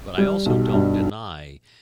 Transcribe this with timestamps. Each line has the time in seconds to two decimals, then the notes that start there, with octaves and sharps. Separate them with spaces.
0.18 G3
0.46 B1
0.74 G2